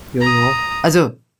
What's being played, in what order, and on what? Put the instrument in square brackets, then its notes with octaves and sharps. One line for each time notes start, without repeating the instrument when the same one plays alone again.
[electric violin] A#5 D#6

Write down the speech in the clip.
Ja, ja. Also,